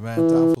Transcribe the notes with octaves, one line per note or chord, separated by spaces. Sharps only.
E3